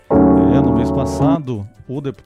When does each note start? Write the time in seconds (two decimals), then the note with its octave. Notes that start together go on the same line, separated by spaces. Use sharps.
0.10 D#2 C#3 F#3 A3 C#4
1.20 C#3